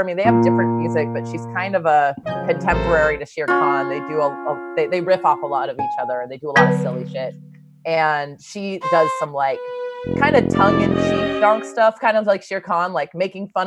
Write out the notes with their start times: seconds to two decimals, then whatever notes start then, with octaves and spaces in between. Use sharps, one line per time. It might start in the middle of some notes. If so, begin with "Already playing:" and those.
0.25 A#2 A#3
2.26 C#3 F3 F#3 D#5 G#5 G6
2.71 A1 C3 A4 A#4 C5
3.48 C#4 F4
5.79 G#5
6.56 D3 F#3 B3 B4 A5
8.82 C5
9.53 B4
10.05 F1
10.54 E4 A4 D5
10.93 C#4 G4 D#5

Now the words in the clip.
I mean, they have different music, but she's kind of a contemporary to Shere Khan. They do a, a they they riff off a lot of each other, and they do a lot of silly shit. And she does some like kind of tongue in cheek donk stuff, kind of like Shere Khan, like making fun